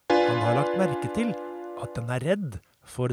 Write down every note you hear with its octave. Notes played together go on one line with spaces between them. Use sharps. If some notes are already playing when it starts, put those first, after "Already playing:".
D4 F4 B4 G#5